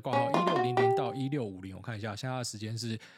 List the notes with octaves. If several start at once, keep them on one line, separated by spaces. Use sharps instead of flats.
C#4
F4
F4
F#4
G4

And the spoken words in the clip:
挂号一六零零到一六五零，我看一下，现在的时间是